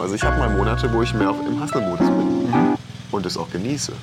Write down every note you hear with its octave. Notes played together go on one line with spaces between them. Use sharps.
B1 B2 F5 C#6 F#6 G#6
D4
E5 E6
F#3 A#3 C4 C#4 D#4 F4
B3 D4 E4 G4 G5 G#5